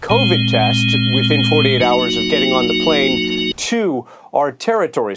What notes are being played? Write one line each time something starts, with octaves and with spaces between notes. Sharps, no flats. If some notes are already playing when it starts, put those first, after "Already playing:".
A#2 G#3 C4
F#3 A#3 D#4 F#4